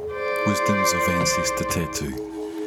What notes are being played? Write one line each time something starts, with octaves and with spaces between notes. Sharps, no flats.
C5 D5